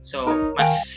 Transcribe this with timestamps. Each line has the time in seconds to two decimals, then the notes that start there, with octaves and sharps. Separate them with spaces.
0.27 D#4 A#4 C#5
0.59 D#3 F5 G5 G#5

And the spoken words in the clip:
So, mas